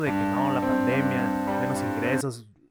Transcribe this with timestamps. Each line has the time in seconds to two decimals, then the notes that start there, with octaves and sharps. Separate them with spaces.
0.06 G2
0.34 G2
0.62 C4
0.92 G2
1.19 G2
1.47 G3
1.75 G2
2.03 C4